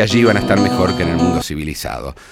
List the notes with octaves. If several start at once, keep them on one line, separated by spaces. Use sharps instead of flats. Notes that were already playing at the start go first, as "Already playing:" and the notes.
B2
F4
C2
B3
B2
F4
C2
B3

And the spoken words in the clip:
allí van a estar mejor que en el mundo civilizado.